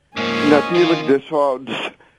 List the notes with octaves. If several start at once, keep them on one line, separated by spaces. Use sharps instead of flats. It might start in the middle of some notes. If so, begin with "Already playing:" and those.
G#2 F3 A#3 C#4 D#5 G#5
D#3 F3 F4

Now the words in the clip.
En natuurlik dis waar dis,